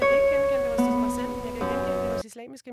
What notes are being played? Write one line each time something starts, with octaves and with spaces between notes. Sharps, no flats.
C#5
B3
F#2